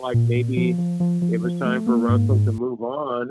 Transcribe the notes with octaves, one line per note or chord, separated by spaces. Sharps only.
A#2
A#2
F3
F3
F3
F3
F3
A3
A#3
G#2
G#2